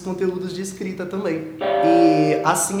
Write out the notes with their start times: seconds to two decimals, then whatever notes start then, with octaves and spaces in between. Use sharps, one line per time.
1.61 G4 C#5 D5 F5 G5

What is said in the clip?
conteúdos de escrita também. E assim